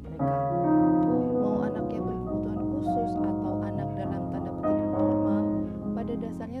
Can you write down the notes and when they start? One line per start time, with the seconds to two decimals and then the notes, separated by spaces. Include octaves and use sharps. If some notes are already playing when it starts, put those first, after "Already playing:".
0.19 C#3 C#4
0.49 F3
0.64 D#4
0.78 F2
1.08 B2 B3
1.30 B3
1.38 G#3
1.53 C#4
1.67 B2
1.75 F4
1.97 F#3 F#4
2.26 G#2 D#5
2.56 G#2 D#5
2.86 F#3 F5
3.15 G#2
3.45 G#2
3.74 C#3
4.04 F2
4.34 F2
4.63 G#2 D#5
4.93 G#2 C#5
5.22 G#3
5.52 F2
5.81 G#3
6.11 F2